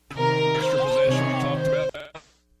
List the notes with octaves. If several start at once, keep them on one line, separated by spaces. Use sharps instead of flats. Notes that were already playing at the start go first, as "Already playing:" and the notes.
C3 D#3 A#4
C5
C3 D#3 C#5
C5